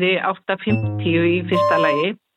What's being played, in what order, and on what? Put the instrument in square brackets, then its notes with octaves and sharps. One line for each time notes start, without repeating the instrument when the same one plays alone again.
[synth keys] A2 E7
G#2
[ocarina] D5 [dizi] C6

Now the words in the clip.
því 8.50 í fyrsta lagi